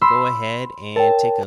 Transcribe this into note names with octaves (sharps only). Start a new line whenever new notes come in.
B5 C6 E6
A#4 C#5 G5 A5